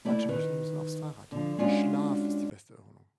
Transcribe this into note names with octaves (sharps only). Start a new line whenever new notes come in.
A3 E4 D5 G5
D#3 B4
D3 F3
G#3 C#4 D4 F4 F#4 D5